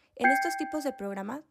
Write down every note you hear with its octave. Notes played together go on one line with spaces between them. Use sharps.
G5 G6 G#6 C7 C#7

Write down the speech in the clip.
En estos tipos de programas